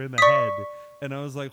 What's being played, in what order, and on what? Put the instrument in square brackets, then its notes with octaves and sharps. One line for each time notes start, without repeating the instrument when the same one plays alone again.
[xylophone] D5 D#6 [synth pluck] C#6 B6